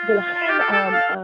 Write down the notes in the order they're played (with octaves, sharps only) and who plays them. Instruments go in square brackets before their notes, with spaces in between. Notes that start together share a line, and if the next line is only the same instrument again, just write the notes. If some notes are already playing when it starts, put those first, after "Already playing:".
Already playing: [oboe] F4
G4
A4
A4
F5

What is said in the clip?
ולכן